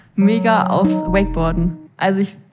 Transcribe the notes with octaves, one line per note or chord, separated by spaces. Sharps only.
F#3
D#4
E1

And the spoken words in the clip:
mega aufs Wakeboarden. Also ich